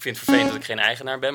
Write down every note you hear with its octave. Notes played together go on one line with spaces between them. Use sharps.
C#4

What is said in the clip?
vind het vervelend dat ik geen eigenaar ben.